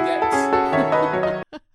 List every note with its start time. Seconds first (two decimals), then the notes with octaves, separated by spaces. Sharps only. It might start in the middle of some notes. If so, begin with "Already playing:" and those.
Already playing: E4 F#4 G#4
0.22 A4
0.32 C#4 G#4
0.53 F#4 A4
0.72 D#3 C#5 E5
0.92 B4 D#5
1.13 F#3 C#5
1.23 D#5